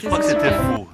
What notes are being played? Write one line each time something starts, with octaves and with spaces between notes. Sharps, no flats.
D4
D#4
D4
E4
E4
C4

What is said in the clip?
Je crois que c'était faux.